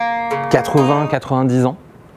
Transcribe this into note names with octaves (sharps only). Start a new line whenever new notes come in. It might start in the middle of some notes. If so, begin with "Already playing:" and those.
Already playing: A#3
C#3
D#4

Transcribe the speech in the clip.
80-90 ans,